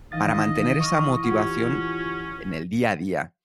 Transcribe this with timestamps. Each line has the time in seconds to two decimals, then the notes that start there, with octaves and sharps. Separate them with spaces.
0.12 D#3 E3 D#5 F5 A6
0.81 E3 C#6 D#6 F6
1.24 C#4 F4 G4 F#5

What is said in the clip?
para mantener esa motivación en el día a día,